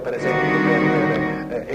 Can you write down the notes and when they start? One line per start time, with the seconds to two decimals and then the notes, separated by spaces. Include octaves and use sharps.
0.17 D3 D#3 G3 A#3 C4 F#4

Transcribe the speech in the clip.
per esempio, per, per eh,